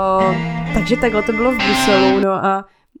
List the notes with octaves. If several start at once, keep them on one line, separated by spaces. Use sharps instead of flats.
E3 A#3
D4
C3